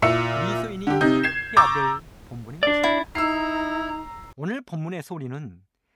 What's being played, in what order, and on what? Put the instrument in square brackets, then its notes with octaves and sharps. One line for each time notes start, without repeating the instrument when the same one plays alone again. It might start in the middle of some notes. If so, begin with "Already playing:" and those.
[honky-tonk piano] A#2 E4 E6 C#7
D3 G4
C3 D#4 G6
G#6 C7 E7
A#5 C#6 D6 E6 G6 A6
[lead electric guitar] D4 D5
[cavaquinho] E4
[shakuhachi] D#4 [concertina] E4 [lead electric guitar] A#5 [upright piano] E6 C7